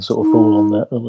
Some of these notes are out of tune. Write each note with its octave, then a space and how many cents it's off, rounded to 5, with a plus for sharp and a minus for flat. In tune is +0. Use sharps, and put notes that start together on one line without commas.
D#4 +25